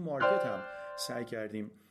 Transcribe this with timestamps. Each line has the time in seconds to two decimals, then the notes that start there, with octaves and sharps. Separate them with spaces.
0.20 C5 D5 G5 C6 F6 F#6